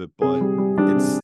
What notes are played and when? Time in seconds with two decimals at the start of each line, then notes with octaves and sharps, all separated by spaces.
0.22 C3 G#4
0.41 G3
0.58 G3
0.78 G3 D4
0.95 C3